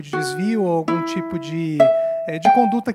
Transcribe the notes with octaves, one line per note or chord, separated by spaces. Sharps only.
F#4
E4
E5
G5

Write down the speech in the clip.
de desvio, algum tipo de, é, de conduta